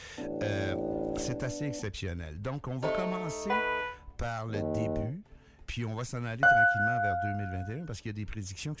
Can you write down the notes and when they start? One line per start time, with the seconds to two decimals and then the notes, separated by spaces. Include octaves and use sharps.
0.17 A1 B3 D4
2.83 A3 D#4 G4 C5
3.50 B4 F#5 B5
4.49 D#2
6.43 F5 F#6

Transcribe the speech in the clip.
Euh, c'est assez exceptionnel. Donc, on va commencer par le début. Puis on va s'en aller tranquillement vers 2021 parce qu'il y a des prédictions qui